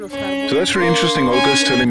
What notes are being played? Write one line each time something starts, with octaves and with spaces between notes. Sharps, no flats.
C#4
A#3 C6
C#4 G#5